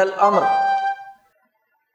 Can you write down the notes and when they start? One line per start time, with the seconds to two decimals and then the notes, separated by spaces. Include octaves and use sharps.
0.23 C6
0.32 E5
0.41 G5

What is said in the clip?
الامر